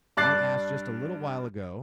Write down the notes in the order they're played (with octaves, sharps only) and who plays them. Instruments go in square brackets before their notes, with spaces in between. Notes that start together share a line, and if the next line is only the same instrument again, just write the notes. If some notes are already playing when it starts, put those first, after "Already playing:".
[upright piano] G2 D4 D6 F#6 A6 C7